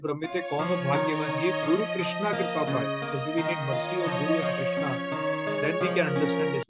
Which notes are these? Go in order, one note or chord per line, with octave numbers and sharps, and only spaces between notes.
F4 C#5
F3
D#3 D#5
D#3 C#5
F3 D#5
F3
A#3
C#3
A#3
D#3
F4 C#5
F3
F3
C#4
D#3
G#3
F3 A#4
C#4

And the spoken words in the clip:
Brahmite Kono Bhagyavan Jeev Guru Krishna Kripa. So we need mercy of Guru and Krishna, then we can understand his